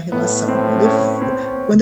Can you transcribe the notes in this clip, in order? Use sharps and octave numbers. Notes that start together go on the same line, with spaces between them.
A2 B3
C4
C#4
C4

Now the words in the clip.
relação. Quando eu, quando